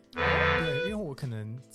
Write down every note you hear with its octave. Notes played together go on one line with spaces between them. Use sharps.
E2 D3 F3 B4